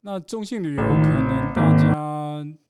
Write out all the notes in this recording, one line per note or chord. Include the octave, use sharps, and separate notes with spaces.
A1
C#2 D#3 F4
C4
G#1 D#3 A#3